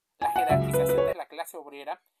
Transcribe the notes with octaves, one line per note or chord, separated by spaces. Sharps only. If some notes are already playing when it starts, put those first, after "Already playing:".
G#5
F#5
C#2 C#3 F#3 E5
B4
B4
C#5